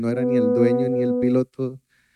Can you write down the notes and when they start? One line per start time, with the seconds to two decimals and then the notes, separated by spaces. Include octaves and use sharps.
0.11 B3
0.90 B3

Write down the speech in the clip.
no era ni el dueño ni el piloto